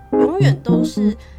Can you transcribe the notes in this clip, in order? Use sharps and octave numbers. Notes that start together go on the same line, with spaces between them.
C4 D#4 G#4
C#3
F3 A#3 D#4
G#3